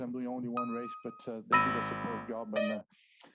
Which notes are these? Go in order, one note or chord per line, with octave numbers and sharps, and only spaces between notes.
D#6
G#1 B5 E6 A#6 D#7
D5 D#5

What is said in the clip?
I'm doing only one race, but uh, they did a superb job, and uh,